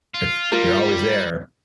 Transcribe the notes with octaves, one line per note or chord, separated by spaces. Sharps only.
F4
G3 F4 A#4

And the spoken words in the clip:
if you're always there